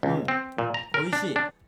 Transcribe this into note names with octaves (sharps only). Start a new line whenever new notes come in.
C#2
C4
A#2
A#5
A#4
D4
D4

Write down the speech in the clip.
うん。美味しい。